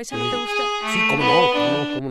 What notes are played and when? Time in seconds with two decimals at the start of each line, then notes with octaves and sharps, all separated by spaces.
0.11 G#4
0.46 G#4
0.83 A3
1.19 B3
1.54 D4